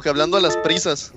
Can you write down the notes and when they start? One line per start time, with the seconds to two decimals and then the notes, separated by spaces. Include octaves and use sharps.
0.15 F4
0.49 A4 D#5 A6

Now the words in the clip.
que hablando a las prisas.